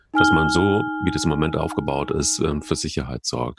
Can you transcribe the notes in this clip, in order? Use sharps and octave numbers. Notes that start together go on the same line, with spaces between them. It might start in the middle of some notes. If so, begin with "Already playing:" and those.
D#4 G#5 F6 G7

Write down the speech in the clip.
dass man so, wie das im Moment aufgebaut ist, ähm, für Sicherheit sorgt.